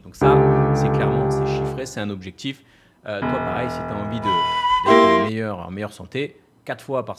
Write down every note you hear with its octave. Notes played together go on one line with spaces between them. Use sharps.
C#2 D3 G4 A4 G#5
E1
B5
A#3 E4 G4 C6